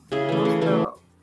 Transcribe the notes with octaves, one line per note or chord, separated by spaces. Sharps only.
C#3 E4 G#4
E3 A3
C#3
E3 A3